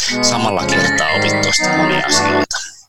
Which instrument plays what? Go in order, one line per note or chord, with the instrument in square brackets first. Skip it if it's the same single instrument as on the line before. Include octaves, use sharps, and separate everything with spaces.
[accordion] B2 G#3 B3 [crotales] B6 C#7
[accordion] F2 C#3 F3 G#3 C#4
[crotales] A6
A#6
B6
[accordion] G#2 D#3 G3 [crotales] C7
[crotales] B6
B6
C7
[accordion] D#3 F#3 B3 D#4
G2 E3 A3 D4 F#4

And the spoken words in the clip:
samalla kertaa opittua monia asioita.